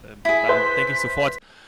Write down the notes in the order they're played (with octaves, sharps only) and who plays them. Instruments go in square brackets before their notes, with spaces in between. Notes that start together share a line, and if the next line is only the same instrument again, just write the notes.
[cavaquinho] E4 G#4 [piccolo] B6
[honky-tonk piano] B4 C5 E5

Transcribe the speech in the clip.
Äh, daran denke ich sofort,